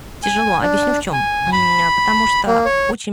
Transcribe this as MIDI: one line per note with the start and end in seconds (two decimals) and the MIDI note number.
0.23 0.58 80
0.62 0.99 62
1.13 1.50 80
1.53 2.41 83
2.47 2.65 58
2.65 2.90 73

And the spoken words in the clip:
Тяжело. Объясню в чем. Mm-hmm. Потому что очень